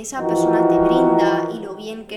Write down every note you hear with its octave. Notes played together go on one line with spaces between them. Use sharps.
E3 F3 D#4 F#4 G4 A#4